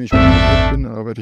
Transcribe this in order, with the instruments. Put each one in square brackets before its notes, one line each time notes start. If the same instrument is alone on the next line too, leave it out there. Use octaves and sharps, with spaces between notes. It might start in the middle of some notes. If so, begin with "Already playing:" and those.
[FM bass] A1 [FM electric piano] E2 G2 C4 [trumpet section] A3 D4 E5